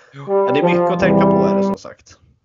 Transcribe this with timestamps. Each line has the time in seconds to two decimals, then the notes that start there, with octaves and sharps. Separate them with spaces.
0.28 G3
0.62 F3
0.97 E2 C3 E3 G3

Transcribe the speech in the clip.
Ja. det är mycket att tänka på är det som sagt.